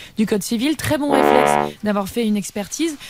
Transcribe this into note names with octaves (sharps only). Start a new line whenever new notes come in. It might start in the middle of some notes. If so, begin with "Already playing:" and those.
D2